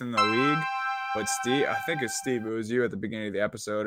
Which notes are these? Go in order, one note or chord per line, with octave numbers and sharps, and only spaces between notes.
G5 C6 E6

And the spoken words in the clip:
in the league but steve i think it's steve it was you at the beginning of the episode